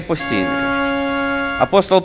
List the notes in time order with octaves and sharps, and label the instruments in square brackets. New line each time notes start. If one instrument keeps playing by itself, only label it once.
[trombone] C#4 [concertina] C#5 F5 F6